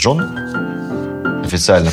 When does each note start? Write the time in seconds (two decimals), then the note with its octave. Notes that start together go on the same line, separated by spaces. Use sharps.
0.18 E2 B2 B3 F6
0.36 G6
0.54 D3 F3 A3 C4 F6
0.90 F2 C3 G3 D4
1.24 C3 F3 A3 D4 F6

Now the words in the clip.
жен, официально